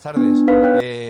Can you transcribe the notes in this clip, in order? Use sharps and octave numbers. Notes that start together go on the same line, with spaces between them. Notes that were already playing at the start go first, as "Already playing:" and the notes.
B3 D4
D#4 A#4 B4 F5 B6
C#5 G5 F#6